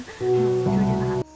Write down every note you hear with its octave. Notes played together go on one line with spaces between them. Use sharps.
B2
C2